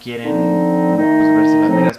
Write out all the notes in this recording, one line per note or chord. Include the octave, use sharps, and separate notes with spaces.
D3 F3 C4 D#4
D#3 A3 D#4
A2 F3 C4 D#4